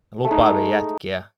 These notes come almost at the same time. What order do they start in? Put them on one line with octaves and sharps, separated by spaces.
A3 G#3 D#4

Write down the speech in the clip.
lupaavia jätkiä,